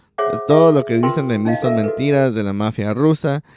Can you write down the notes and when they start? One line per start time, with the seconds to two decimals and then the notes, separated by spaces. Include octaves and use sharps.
0.18 G#4 C5 C#5 E5 F#5 D6
0.50 G#4 E5
1.03 F4 F#4 A#4 B4 G5 C6
1.45 C#4 D#4 D#5 F5
1.62 A4 A#4 E5
1.84 F#4 A4 B4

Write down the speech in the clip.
todo lo que dicen de mí son mentiras de la mafia rusa.